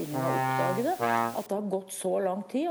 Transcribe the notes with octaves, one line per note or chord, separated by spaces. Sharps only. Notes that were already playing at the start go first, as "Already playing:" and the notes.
C3
A#2